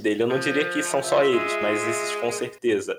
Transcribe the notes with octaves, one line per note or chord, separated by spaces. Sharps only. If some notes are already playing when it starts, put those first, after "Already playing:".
F3
F4 E5
G#3